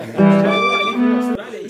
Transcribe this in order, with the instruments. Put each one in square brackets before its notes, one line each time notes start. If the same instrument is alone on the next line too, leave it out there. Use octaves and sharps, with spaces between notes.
[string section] E3 [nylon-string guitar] G3
[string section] D6
A3 B3